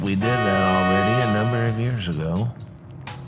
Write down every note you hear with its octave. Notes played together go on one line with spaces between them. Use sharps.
F#4 D#5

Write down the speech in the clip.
We did that already a number of years ago.